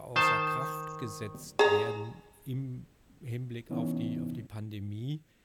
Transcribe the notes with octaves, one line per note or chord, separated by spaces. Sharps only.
D#3 C5 A5
G#4 A#5
C3 E3 B3 C#4 D#4 E4